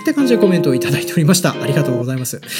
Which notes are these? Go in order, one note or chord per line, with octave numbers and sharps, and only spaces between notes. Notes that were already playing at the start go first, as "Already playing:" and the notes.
Already playing: C6
F3 G#3 D#4
A#5
D3 F3 G#3 D#4 C6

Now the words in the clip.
って感じでコメントをいただいておりました。ありがとうございます。